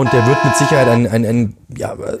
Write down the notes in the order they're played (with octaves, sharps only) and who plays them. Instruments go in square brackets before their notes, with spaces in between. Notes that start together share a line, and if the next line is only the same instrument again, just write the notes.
[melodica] E4 F4 G#5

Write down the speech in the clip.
Und der wird mit Sicherheit ein, ein, ein ja,